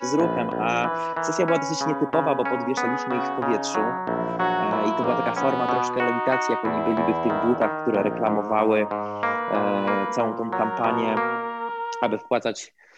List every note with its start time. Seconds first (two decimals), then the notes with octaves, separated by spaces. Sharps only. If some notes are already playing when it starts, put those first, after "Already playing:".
Already playing: C#4 B4
0.20 A#1
0.51 A#1
0.84 E3 B4
1.16 E3 A#4
1.48 C#4 B4
1.81 C#3
2.13 C#3 B4
2.45 C#4 A#4
2.77 B3 G#4
3.10 C#3 F#4
3.42 C#3 D#4
3.75 F#3
4.07 A#1 E4
4.39 F#3 F#4
4.71 A#2 E4
5.04 A#1 A#3
5.36 B3 C#4
5.69 B2
6.00 D#4 F#4
6.32 F#4
6.65 E2 E4
6.97 E2
7.30 D#3
7.62 D#3
7.94 A#1 D#4
8.27 G#2
8.59 G#2
8.91 G#2
9.23 A#3 B4
9.55 A#2
9.88 A#3
10.20 A#2
10.52 F#3 A#4
10.84 B2
11.17 A#3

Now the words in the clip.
z ruchem, a sesja była dosyć nietypowa, bo podwieszaliśmy ich w powietrzu i to była taka forma troszkę lewitacji, jak oni byliby w tych butach, które reklamowały całą tą kampanię, aby wpłacać